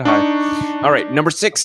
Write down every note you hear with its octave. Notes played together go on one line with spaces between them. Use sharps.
D4 D#4 C#6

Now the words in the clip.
high. All right, number 6,